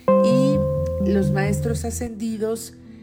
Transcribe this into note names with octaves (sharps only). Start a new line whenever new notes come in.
G3 C5
D3
E2
E2
G3
D3
E2
E2